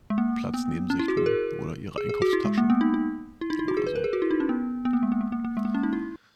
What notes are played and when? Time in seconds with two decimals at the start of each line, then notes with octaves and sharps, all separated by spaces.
0.10 G#3
0.18 A#3
0.54 B3
0.90 C#4
0.99 E4
1.08 F#4
1.17 G#4
1.26 A#4
1.98 G#4
2.09 G#4
2.22 F#4
2.33 E4
2.45 G#3
2.58 A#3
2.70 B3
2.81 D#4
2.94 D#4
3.41 E4
3.50 D#4
3.59 E4
3.68 F#4
3.77 G#4
3.87 B4
3.96 A#4
4.04 G#4
4.13 F#4
4.22 E4
4.31 D#4
4.40 C#4
4.49 B3
4.85 B3
4.93 A#3
5.03 G#3
5.12 A#3
5.21 G#3
5.32 A#3
5.45 A#3
5.57 G#3
5.65 A#3
5.74 C#4
5.83 D#4
5.93 E4